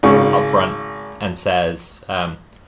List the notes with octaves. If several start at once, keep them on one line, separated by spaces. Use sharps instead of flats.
G#1 C#3 C#6